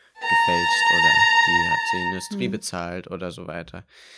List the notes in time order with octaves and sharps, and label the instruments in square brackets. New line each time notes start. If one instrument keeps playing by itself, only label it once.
[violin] A5 A#5